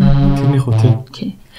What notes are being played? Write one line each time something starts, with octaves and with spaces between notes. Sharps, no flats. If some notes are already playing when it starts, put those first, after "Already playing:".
Already playing: C#3
A2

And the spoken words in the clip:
Тэрнийх үү. Тий.